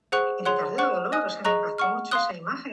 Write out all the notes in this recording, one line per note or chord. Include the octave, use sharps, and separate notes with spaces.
G#4 C5 F#5 C#6 F#6
G#4 C#5 F#5 C6 F#6
C5 F#5 C#6 F#6
D#5 G#5 D#6 F#6
G#4 D#5 A#5 C#6 F#6
F#5 C#6 F6
F5 C6 D#6 F#6